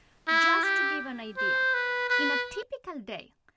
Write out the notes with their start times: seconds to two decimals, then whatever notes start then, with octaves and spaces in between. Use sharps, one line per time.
0.28 E4
0.64 G4
1.38 C5
1.74 B4
2.10 B4